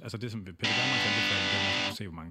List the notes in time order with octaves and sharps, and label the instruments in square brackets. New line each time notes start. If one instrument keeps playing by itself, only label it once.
[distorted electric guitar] G2 B3